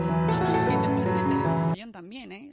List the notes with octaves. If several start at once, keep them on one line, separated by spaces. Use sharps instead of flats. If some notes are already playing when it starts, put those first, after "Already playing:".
Already playing: E2 F#3 B4
E3
A2 A4
F#4
A2
A4
F#2 B4
F#2
F#3
C#3
E3